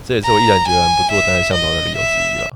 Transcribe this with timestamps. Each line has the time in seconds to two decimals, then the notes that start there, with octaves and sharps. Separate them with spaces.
0.25 A#5
0.68 G#5
1.11 E5
1.53 D#5
1.97 E5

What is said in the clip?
这也是我毅然决然不做登山向导的理由之一了。